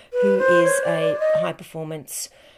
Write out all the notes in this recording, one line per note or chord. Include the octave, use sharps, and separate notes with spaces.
B4
C5
C#5
D5
D5
D#5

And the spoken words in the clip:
who is a high performance